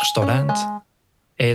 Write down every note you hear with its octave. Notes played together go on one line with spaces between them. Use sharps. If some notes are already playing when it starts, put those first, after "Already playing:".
Already playing: G#5
C#4
G#3